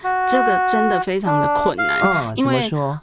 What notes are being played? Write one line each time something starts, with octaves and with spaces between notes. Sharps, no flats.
F#4
D4
F5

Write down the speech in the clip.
这个真的非常的困难，嗯，因为说？